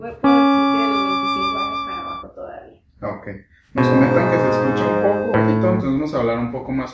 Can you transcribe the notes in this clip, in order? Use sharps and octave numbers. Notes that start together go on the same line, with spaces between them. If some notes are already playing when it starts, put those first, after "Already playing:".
C#4 D6
G#2 B2 C5
A2